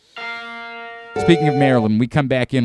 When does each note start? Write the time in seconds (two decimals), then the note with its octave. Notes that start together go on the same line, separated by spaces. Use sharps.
0.18 A#4 F5
1.16 A4 D5 F#5